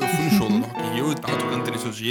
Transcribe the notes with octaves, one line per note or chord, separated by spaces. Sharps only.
G3 F#4 G5 G6
E3 A#3 A5
A2 D#3 B3 F#4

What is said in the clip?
Eu fui no show lá no Rock in Rio e tal, tocando tênis dia.